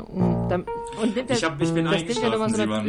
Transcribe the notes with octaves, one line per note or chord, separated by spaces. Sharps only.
A#1
A#4
E3
A4